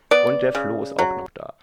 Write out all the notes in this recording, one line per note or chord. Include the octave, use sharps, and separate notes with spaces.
B3 D5
C#3
F#3